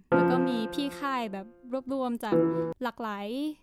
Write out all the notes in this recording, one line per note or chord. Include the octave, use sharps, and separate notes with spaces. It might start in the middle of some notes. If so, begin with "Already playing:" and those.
F3
E3